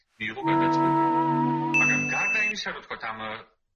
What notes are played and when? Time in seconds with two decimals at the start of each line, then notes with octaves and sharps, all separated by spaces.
0.42 D3 B3 E4 A#5
1.74 E7